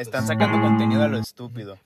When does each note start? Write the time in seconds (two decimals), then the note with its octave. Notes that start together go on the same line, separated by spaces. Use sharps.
0.18 A2
0.40 G#3 G#4
0.48 A2